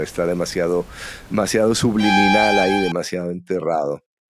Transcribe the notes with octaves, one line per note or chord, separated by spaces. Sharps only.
G5 G#5